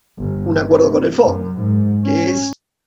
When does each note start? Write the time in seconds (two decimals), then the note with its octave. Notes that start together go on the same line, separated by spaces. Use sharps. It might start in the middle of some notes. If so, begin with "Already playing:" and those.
0.19 G1
0.55 C3
1.25 F#2
1.57 G#2
2.06 C#4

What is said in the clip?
un acuerdo con el fondo, que es